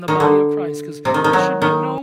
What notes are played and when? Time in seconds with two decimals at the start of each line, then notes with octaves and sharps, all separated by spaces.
0.08 D#3
0.20 D3
1.05 C3
1.14 D#3
1.24 D#3
1.33 F#3
1.62 D#3